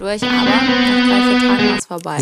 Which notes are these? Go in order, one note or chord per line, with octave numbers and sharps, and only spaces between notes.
B3
C4
B3
G#3